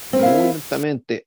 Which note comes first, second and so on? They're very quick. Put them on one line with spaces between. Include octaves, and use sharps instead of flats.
C4 B4 A#4 F5 E4